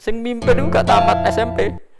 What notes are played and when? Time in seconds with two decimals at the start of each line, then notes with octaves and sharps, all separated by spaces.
0.42 A#1 F2 A2 F3
0.87 E4 F5 A5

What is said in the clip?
Sing mimpin iku gak tamat SMP.